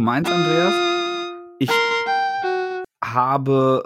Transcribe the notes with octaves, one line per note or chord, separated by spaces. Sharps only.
F4 D#6
A#4 C6
G5
F#4